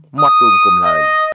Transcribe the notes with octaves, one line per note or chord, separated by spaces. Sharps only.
D#6
D#5